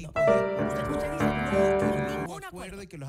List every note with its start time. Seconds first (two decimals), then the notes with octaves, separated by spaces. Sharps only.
0.16 E5
0.27 G3 A#4 D5
0.59 D2
0.89 D3
1.20 D2
1.52 G3
1.82 D2